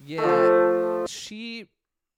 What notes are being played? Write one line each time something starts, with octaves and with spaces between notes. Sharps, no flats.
A3
F3
A3